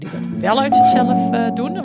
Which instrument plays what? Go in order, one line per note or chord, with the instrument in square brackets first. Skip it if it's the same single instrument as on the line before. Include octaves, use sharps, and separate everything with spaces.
[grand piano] F3 A#3
A2
A3 C#4
[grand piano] A2 [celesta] F#5
[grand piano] F#3 A#3 C#4